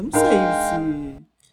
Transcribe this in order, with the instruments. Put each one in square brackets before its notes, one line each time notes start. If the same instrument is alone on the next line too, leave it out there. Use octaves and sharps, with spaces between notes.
[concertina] G#3 F5 G5 [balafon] D4 D#4 A#4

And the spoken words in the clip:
Eu não sei se.